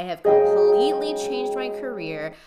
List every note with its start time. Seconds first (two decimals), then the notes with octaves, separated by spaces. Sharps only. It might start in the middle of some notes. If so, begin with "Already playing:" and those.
0.25 G#2 C#3 F#3 G#4 D#5 G5